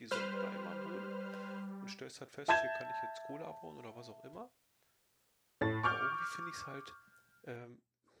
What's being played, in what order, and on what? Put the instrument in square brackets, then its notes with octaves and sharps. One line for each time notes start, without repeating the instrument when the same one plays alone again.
[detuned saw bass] G3 [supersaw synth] B4 C5 F6
[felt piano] E5 A5 G6 G#6 E7
[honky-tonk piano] A2 A6
C#6 D6 F6 G6